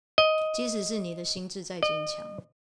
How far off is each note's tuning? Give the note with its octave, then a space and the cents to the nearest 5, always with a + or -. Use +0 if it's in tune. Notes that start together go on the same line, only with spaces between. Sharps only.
D#5 +10
D#5 -35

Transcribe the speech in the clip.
即使是你的心智再坚强，